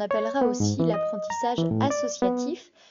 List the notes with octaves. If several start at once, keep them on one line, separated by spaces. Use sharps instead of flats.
C#5
B3
G#2
E3
D#5
A#5
E3
A2
D5
B3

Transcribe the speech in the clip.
appellera aussi l'apprentissage associatif,